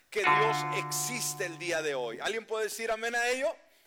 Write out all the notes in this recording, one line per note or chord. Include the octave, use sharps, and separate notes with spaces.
D3 F4 F#4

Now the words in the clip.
Que Dios existe el día de hoy. ¿Alguien puede decir amén a ello?